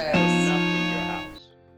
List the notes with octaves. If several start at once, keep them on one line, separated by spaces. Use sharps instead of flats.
F3 D#4 F4 C#5 E7